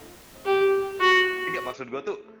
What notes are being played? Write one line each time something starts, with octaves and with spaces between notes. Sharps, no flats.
G4
F#4